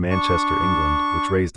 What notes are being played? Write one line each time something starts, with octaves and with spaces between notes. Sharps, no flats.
D4 C#6